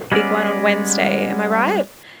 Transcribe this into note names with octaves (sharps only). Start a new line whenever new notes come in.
G3 G#3 B3 C#4 D5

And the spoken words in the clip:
big one on Wednesday. Am I right?